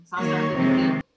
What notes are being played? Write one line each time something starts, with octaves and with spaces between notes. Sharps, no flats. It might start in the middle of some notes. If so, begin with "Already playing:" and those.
D#3 F#3 A#3 C#5
F2 C3 D#3 G#3 C4